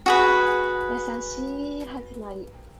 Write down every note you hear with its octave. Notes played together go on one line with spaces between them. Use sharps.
F#4 G#4 B4